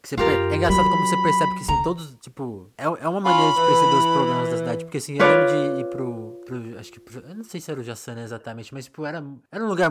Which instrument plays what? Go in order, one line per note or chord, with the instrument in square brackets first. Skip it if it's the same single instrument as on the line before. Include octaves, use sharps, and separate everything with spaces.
[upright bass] F#2 [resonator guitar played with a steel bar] F4 G4 A#4
[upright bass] F#3 [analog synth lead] B5
[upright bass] D3 [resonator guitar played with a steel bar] A#5
[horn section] C#4 F4 [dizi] B5
[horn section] E3
[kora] F4 B4 C#5 D5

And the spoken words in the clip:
Que você. É engraçado como você percebe que, assim, todos, tipo, é, é uma maneira de perceber os problemas da cidade, porque, assim, eu lembro de ir pro. pro acho que. Pro, eu não sei se era o Jaçanã exatamente, mas, tipo, era, era um lugar